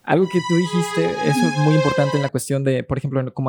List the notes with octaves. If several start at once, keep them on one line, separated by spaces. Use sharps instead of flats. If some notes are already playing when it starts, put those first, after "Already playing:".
B5
G#4
G#5
C5
B5